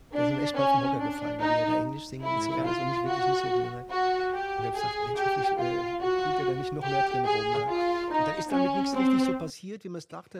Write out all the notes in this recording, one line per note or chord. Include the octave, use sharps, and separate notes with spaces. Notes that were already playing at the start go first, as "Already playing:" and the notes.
D4
C#4
D4
D#4
E4
F4
F#4
F#4
G4
G#4
G4
F4
F#4
G4
G#4
F4
D#4
C#4
C4